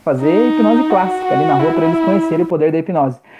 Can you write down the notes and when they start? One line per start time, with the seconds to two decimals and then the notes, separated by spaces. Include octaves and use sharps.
0.22 D#4
0.90 F#4
1.25 F#4
1.59 E4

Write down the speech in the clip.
Fazer hipnose clássica ali na rua para eles conhecerem o poder da hipnose.